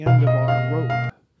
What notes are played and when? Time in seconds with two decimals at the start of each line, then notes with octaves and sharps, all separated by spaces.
0.06 B2 F5
0.27 D#5
0.48 F5
0.90 F5